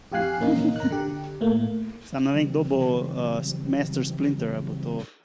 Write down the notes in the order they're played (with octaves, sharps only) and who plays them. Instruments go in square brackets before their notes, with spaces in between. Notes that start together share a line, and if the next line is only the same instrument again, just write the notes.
[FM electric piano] F2 G4 F5 G#5 F#6 C7
A#2 E3 A#3 C#4 D#4
A#5 F#6
D3 G4
A2 A3 A#3
[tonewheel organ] C#3 E3 F#3 G3 C4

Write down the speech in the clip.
ne. Sam ne vem, kdo bo uh, Master Splinter, ali bo to